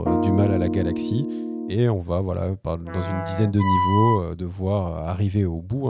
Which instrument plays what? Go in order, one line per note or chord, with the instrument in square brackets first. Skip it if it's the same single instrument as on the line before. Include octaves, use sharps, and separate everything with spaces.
[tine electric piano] A#3 D#4 F4
[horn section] E3
B5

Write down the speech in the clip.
du mal à la galaxie. Et on va, voilà, dans une dizaine de niveaux, euh, devoir arriver au bout.